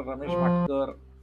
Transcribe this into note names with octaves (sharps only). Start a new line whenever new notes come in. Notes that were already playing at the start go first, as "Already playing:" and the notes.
F3